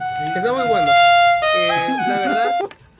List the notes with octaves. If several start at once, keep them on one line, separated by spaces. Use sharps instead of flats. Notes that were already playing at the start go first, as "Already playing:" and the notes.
Already playing: F#5
F5
F5
D#5
G#5
F#5
F5